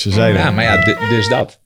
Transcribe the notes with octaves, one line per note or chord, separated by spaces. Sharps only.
F3
E5
A#4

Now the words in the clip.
Ze zeiden. ja, maar ja, dus dat.